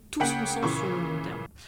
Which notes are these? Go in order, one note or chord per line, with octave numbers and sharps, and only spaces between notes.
C#3 A#3 F#5 G5 B6 F#7
A#2 C#3 E3 C#6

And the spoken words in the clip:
tout son sens sur le long terme.